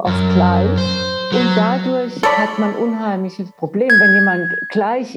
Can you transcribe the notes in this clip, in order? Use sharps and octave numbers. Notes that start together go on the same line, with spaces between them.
F#2
C5
F#3
A4 C#5 D5 B5
G#6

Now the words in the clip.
oft gleich und dadurch hat man unheimliches Problem. Wenn jemand gleich